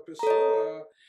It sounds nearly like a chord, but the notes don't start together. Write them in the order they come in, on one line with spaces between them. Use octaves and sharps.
A#5 A4 C#5 D#5